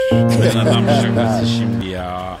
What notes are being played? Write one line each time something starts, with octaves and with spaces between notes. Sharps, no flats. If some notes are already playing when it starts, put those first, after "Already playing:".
Already playing: C5
A#2
A#2
G3
A#2
A#2
A#2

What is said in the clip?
Ben adam şakası şimdi ya.